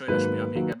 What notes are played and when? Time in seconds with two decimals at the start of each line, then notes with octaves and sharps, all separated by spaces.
0.08 G#2 D#3 F#3 A#3 B4
0.55 D#3 F#3 A#3